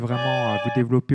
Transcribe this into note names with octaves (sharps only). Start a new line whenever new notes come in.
D5 G#5